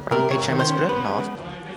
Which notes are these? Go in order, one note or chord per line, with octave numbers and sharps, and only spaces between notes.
C3 A#4
C3 C#5
D#3
C5
C#4
B3 B4
G#3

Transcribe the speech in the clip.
perang HMS Dreadnought,